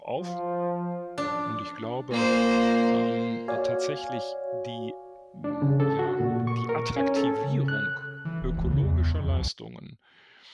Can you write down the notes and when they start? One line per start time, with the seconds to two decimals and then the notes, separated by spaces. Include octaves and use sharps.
0.18 F3
1.18 D4
2.11 A#2 A#3 C5
3.48 F#4 C#5 D5 F5 G#5
5.44 D4
5.62 C#3
5.80 A4
5.99 F#4
6.20 A#2
6.47 C#6
6.69 A#4
6.96 C#4
7.16 A4
7.42 C#3
7.68 F#6
8.25 E3
8.42 D#1
8.57 C#2
8.71 C#3
8.83 E2
8.96 E2
9.15 F2
9.29 C2